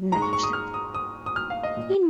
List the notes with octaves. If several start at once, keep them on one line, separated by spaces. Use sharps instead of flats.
G#2 G#3 A#5
C#6
C#6
D#6
F6
D#6
D#6
D#6
F6
F5
D#5
A#2